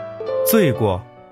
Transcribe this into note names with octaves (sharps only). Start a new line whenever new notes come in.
A4
C5
A4